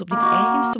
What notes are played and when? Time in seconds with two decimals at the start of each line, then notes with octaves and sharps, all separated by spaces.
0.11 A#3
0.17 A#4
0.22 F#4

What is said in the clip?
op dit eigenste